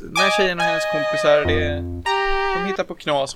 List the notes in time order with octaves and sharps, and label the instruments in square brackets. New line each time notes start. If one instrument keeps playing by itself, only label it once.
[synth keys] D#5 G#5 D6
[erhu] D#5 [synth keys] G#5
[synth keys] F2
[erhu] G4 [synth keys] A#5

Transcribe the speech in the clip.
Den här tjejen och hennes kompisar, det de hittar på knas.